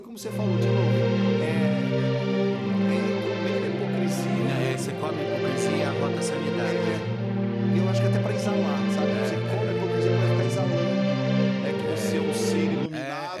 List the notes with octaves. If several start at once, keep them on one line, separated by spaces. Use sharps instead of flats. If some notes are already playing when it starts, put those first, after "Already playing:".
A#2 G3 C5
A#4
A4
C3 G3 A#4
D5
A2 G3 C5
A4
A4
G4
C3 E3 G3 F4
A2 F3 G4
D5
C5
A#4
A2 F3
C5
C5
A4
A#2 G3
D5
A2 G3 C5
D5
C5
A4
A#2 F3
A4
C5
D5
C3 G3
C5
A#4
A2 G3
A4
F4
C3 E3 G3 E4